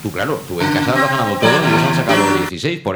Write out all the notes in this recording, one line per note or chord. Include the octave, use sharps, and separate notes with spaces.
C#3
C4
F3 G3 D5
D#2
F#3 D4 G4